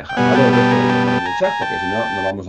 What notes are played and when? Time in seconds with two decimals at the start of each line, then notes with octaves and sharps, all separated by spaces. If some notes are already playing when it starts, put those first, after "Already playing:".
0.09 G5
0.17 B2 G3 B3 F#5 G#5
0.35 G5 A5
0.53 G5 A5
0.71 G#5 A#5
0.89 G5 A5
1.07 G5 A5
1.26 G#5 A#5
1.44 G#5 A#5
1.62 G5 A5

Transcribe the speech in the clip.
dejar, ¿vale? El resto lo voy a poner en el chat porque si no, nos vamos